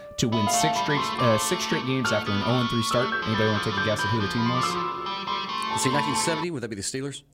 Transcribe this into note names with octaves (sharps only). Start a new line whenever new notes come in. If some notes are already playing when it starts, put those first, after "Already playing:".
Already playing: D5
B3 E5
F5
A3
A5
G3 B5
G3
A3 C6
A3 D6
A3 F6
B3
G3
A3
E6
G6
F3
G3 A6
E3
F3 G6
E3
D3 G6
E3 G6
F3
B5
C6
D6
E6
G3
G3 C6
A3
A5
C6
B5
A5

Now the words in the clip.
to win six straight uh, six straight games after an 0 3 start. Anybody want to take a guess at who the team was? Let's see, 1970, would that be the Steelers?